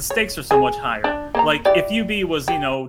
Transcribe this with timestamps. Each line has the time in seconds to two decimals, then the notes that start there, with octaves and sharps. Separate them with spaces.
0.10 C#5
0.51 G#4
1.04 D4
1.35 A#3 C5 A#5
1.65 E3 G4 D5
2.48 G4